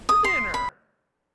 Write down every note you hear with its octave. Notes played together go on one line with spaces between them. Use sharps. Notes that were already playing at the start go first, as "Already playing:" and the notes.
D#6
C6
B5